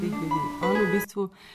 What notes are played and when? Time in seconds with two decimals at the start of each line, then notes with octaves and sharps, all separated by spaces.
0.12 D4
0.31 B5
0.63 B4
0.75 G#4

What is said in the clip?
teh ljudi. On v bistvu,